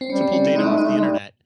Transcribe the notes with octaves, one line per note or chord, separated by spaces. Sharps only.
C4
G3 C#4
C4
C#4
E4
G#3 D#4
A3 D4
G#3 D#4
A3
G#3
G3